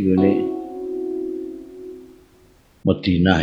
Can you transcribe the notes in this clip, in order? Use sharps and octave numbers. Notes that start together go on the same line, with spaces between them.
C4 C#4 E4 F#4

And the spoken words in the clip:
gini Medina